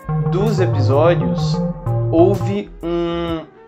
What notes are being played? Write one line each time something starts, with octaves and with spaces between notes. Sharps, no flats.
D#3
D#3
D#3
A#2
G#2
A#2
D#3
F3
D#3
F3
A#2
A#2
A#2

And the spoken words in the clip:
dos episódios houve um